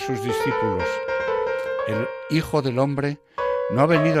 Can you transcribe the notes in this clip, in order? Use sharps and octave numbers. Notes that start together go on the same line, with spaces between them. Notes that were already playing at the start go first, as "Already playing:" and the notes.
Already playing: G4
A4
A#4
A4 B4
A#4 C5
A#4 C5
C5
A4 B4
A#4 C5
C5
C#5
A#4 C5
B4 C#5
E5
C#5 D#5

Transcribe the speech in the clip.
sus discípulos, el Hijo del Hombre no ha venido